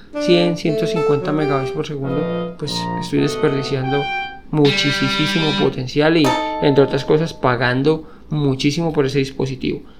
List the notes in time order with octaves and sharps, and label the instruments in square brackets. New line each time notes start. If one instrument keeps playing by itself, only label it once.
[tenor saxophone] D4
A3
A4
F#3
G4
[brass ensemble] A#1 F3 A3 B4 D#5 F5
A#1 F3 A#5
G#1 B2 A3 A4 D#5 F#5
F#4 G5
[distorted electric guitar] G3
[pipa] D#4 A4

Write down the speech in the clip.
100, 150 MB por segundo, pues estoy desperdiciando muchísimo potencial y entre otras cosas pagando muchísimo por ese dispositivo.